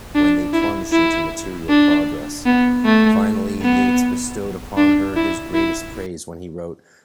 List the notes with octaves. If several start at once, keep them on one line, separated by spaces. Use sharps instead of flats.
D4
E4
E4
D4
B3
A3
B3
D4
E4
E4